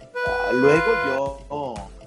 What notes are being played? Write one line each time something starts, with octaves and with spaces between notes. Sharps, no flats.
B4
F4